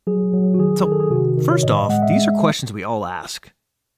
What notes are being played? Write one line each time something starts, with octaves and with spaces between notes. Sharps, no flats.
F#3 G#4
F#3
F#4
D#3 G#4
D#3 G#4
A4
G#4
C3 F#4
D#3
C#5
A2 D#5
D#5
G#3 F#5
E5
G#3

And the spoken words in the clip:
So, first off, these are questions we all ask.